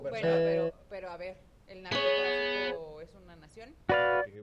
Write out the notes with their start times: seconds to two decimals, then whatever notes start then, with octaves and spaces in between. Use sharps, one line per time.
0.23 E3
1.92 B3 G#4 C#5
3.89 F#4 B4 D5 F5